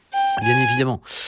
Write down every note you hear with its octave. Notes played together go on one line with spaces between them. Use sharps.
G5
G#5